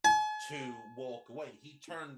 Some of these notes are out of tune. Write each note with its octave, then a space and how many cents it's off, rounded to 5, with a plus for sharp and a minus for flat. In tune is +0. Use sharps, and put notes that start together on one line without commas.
G#5 +45